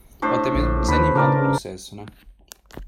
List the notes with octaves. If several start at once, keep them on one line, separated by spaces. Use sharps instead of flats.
A2 D4 C5
A#1
D#2 B4 C5 B5
C#3 D4 A#4 D5